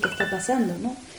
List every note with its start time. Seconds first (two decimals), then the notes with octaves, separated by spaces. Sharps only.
0.04 F#6
0.12 E7
0.20 A6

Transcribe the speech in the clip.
qué está pasando, ¿no?